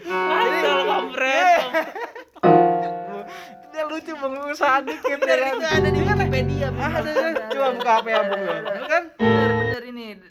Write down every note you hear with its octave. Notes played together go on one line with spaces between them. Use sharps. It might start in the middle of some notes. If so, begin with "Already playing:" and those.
F#3
D#3 F3 F#4 D#6
F#1 B2 G3
D5
D#2 A2 A3 A4 A#6